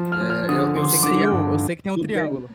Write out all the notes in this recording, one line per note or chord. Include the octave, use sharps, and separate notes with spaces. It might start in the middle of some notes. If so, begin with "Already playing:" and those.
Already playing: F3
F6
F3
F6
D3 D#6
D3 C6
D3 D6
G2